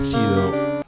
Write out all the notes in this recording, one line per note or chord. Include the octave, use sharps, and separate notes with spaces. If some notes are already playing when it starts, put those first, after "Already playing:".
Already playing: C#3
A#3
G4
D4